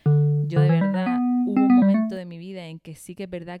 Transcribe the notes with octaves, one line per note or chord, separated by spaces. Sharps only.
D3
D3
E3
G3
F#3
B3
C4
B3
G3
A3